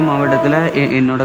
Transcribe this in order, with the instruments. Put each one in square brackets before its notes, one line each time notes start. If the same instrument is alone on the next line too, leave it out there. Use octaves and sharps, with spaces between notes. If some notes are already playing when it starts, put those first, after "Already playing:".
Already playing: [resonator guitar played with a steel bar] A2 F#3 A3 D#4
[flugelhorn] E4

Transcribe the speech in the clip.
மாவட்டத்தில் என்னோட